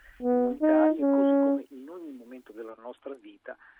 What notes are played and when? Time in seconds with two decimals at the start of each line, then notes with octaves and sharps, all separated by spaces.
0.23 B3
0.62 D#4
1.01 C#4